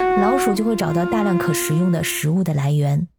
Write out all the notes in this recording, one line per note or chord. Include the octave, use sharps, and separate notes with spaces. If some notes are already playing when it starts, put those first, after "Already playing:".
Already playing: F#4
F4